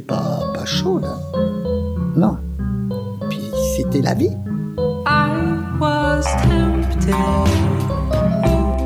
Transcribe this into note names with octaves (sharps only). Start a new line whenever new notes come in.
C3 E3 G#3 C#5
D5
F2 C#5
D3 F#3
F2 C#5
D3 F3 G#3 C5
E2 B4
C#3 F3
C#2
B2 G3
G#2 B4
D#3 G#3 C#5
C2 C5
B2 F#3
G2
D#3 G#3
F2 B4
C3 D#3 G#3
F2
C3 D#3
C#2 C#5
B2 G3
F#2
D#3 F#3
E2 D5
C3 D#3
C2 C#5
D#5
C3 F3 G#3
E5